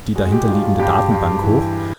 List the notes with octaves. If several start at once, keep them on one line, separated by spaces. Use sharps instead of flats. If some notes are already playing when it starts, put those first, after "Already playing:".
G#3 F#4
G4
G2 F4
F4
G2 G4
G2
E3